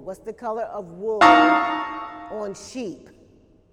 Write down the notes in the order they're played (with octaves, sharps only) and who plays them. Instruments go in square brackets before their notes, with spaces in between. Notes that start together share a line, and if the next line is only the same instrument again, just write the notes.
[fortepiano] F5 A5 A#5 C#6 D#6 E6